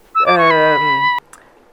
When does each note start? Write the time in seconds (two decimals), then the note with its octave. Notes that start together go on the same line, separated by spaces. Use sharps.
0.15 E6
0.26 D6
0.38 C#6
0.51 B5